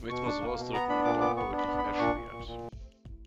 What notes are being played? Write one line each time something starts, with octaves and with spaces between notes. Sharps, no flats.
B2 C#6
D4
A#3
B2
B3 A#5
D4 B5
A#2 D6
B3 D6
B3 C#6
D4
B5
B3
B5
D4
A#2 C#6
A#2
A#2
A#2